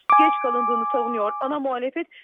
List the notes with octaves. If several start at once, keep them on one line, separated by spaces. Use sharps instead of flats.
G#5 D6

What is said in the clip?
geç kalındığını savunuyor. Ana muhalefet